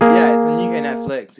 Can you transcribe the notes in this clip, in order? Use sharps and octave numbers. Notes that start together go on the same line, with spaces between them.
A#3 G#4